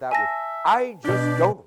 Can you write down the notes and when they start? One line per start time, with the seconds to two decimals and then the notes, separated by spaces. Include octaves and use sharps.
0.11 E5 G#5 A5 A#6
1.04 B2 D4 G4 D5 G6